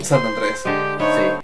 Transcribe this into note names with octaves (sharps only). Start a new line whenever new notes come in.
C5 C6
D3 G#3 G4
A3 B3 D#4 C5 C#5